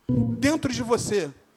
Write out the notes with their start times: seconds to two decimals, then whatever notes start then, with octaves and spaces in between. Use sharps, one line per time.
0.09 B2 B3
0.16 A#2 A#3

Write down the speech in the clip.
dentro de você,